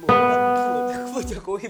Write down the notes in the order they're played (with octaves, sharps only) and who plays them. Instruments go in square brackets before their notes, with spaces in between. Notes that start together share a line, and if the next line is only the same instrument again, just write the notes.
[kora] B3 [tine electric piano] B4